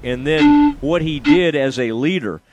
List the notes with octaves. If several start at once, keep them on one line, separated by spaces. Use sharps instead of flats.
D4
D4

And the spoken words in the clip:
And then what he did as a leader.